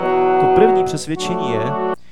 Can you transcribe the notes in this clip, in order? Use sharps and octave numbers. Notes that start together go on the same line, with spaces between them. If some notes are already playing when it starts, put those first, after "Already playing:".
Already playing: E2 B2 F#3
F#3 A3 D4 F#4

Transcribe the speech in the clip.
To první přesvědčení je